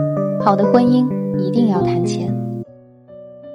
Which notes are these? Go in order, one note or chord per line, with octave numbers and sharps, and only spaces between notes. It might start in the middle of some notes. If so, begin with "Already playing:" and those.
Already playing: D3 D#5
G3 D5
D3 C5
G3 B4
D3
G3
D3
G3
G4
B2 F4
G#3
B2